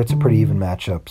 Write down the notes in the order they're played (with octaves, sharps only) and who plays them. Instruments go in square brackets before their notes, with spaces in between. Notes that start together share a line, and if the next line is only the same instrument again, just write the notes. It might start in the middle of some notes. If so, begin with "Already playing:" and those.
[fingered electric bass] D3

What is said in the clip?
It's a pretty even matchup.